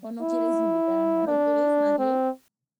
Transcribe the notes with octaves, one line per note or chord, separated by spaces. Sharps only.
E4
D4
C4